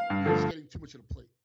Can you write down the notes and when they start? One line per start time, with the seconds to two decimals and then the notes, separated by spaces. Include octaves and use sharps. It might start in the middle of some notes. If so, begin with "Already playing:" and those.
Already playing: F5
0.10 G2
0.26 D3 F3 A3